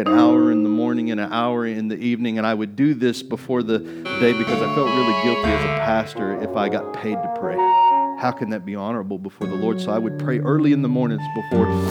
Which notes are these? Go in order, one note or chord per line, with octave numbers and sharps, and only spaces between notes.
D#4 C5
C3
E2
C2 F#3 G5
D3 A3 A4 C#5 F5
G#3 E5 G#5 B5
D2 D3 A3 F5 G6
A#2
F#2
G#2
G#4
A#3
F#3
A#5
C#4
F#3 C#5
D3
A5
F#2 G3